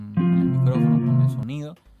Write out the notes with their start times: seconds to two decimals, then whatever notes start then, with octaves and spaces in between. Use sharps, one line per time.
0.17 F3 C4 F4
0.46 C3
0.74 D#3 A#3 F4
1.03 C3